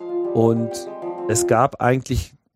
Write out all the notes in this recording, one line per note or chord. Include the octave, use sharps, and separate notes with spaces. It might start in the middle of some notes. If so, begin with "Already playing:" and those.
Already playing: F3 G#3 F5
F4
G3
G3
G3
C4 G5
G#3
F3
C4
F4